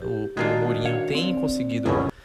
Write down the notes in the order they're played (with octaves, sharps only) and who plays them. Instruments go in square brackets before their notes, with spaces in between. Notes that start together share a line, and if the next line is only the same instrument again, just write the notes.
[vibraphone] G4
[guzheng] D#3 A#3 D4 [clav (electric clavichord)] G#3 F4 [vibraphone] F#4
[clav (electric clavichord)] C#5 [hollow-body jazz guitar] F5
[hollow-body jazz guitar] C4 [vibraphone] D5
[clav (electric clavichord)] G1 C#2 B2 [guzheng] F#2 C#4 C#5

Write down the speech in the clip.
O, o Mourinho tem conseguido